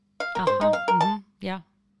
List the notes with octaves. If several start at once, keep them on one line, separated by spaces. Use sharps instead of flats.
F5
A#4
C5
D#4
F5
A#4
A5